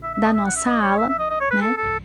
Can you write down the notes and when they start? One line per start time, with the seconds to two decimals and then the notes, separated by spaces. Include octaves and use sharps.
0.03 E5
0.14 E5
0.25 D#5
0.35 E5
0.46 F#5
0.56 E5
0.67 D#5
0.82 C#5
0.98 E5
1.09 E5
1.19 D#5
1.30 D#5
1.40 C#5
1.51 B4
1.62 A4
1.77 A4